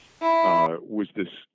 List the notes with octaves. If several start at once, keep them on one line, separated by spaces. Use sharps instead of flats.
E4